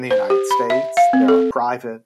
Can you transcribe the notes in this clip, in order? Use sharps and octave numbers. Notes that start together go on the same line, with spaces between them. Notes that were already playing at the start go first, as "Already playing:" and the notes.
C5
G4
B5
E5
F5
C4
A4